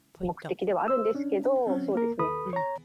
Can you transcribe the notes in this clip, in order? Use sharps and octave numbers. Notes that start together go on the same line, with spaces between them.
C5 E6
C#4 D4
C4 C#4
A#3 A#4
D#2 A4 B4 B5 D#6
C#5 A#5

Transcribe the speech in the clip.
目。的ではあるんですけど、はいそうですね。うん。